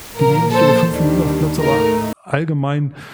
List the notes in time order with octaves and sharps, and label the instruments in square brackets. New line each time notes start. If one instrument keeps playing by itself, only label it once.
[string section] A#2 F3 A#3 A#4
A4 C5
D#2 D#3 G3 D4
A2 A3 D#4 A#4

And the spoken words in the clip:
die nehmen sich ihre fünf Minuten auf dem Platz, aber allgemein